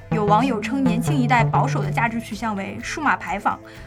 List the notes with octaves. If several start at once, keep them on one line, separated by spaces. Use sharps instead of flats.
E3
E3
G3
A3
G3
F3
E3
D3
D3
D3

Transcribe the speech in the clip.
有网友称年轻一代保守的价值取向为数码牌坊、